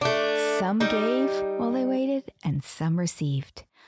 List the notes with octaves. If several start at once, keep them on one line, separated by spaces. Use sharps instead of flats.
A3 D4
G3 D#4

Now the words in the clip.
Some gave while they waited, and some received.